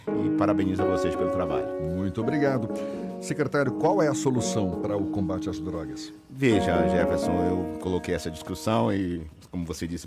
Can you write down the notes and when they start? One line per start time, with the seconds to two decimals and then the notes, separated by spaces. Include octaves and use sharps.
0.07 D#3 G#3
0.79 C#4 F#4
1.14 C#4 F#4
1.50 C#4 F#4
2.21 A#3 D#4
2.46 G#3 C#4
2.70 G#3 C#4
2.93 F#3 A#3
3.65 D#3 G#3
4.36 F#3 A#3
4.72 D#3 G#3
6.51 F#3 A#3
6.75 F#3 A#3
6.98 G#3 C#4
7.22 A#3 D#4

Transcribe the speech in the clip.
e parabenizo a vocês pelo trabalho. Muito obrigado. Secretário, qual é a solução para o combate às drogas? Veja, Jefferson, eu coloquei essa discussão e, como você disse